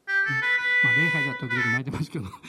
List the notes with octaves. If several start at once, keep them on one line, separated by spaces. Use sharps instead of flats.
G4
A4
B4
B4
B4
A4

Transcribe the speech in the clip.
ね。まあ礼拝では時々泣いてますけど、